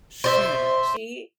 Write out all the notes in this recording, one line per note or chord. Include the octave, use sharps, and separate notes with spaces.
C5 D5 E5